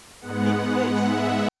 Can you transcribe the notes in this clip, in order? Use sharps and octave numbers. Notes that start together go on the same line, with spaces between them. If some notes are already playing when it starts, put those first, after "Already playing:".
G#2 G#3 B3 F#5
E5